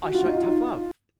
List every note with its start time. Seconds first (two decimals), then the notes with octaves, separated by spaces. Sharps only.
0.03 F#4
0.14 F4
0.27 D#4
0.37 F4